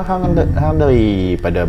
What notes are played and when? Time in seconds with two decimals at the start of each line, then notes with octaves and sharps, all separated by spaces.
0.24 F#1 E2 C#3 D4